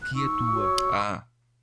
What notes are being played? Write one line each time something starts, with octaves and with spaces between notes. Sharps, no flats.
F#6
D#4 C#6 E6
F#4 C#5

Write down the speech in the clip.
que é tua. Ah,